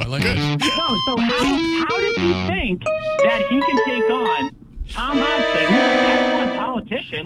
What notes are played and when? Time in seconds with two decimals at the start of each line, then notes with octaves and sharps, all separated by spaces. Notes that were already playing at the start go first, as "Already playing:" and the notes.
0.20 F#2
0.36 D3
0.63 C6
1.17 A#3
1.29 B4
1.44 C#4
1.57 E4
1.90 A#4
2.17 F#2
2.86 D#5
3.19 C#5
3.61 B5
3.77 A4
4.26 A#5
5.11 D#4 E4 A#4 D5
5.68 B3 C4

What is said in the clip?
I like this. No, so how how does he think that he can take on Tom Hodgson, who's an excellent politician?